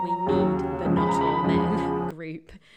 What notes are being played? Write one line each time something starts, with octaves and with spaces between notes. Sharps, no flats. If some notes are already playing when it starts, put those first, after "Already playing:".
Already playing: F#3 A#5
D#2 C#3 F#3
E2 C#3 F3 G#3
B5
A#5
B5
E2 C#3 F3 G#3